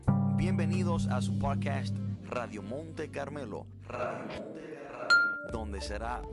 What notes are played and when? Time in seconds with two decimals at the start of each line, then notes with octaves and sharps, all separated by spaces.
0.08 G#2 C#3 G3
5.10 F6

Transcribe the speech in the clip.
Bienvenidos a su podcast Radio Monte Carmelo, donde será